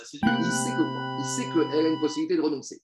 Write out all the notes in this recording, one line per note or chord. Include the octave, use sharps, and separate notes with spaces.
C3 A3 A#3 G5 B5 F#6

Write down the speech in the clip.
Il. Il sait que quoi? Il sait qu'elle a une possibilité de renoncer.